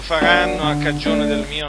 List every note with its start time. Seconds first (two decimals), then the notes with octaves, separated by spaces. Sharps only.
0.22 F#3 A#3 D4 F#4
0.63 D3
1.06 A3 D4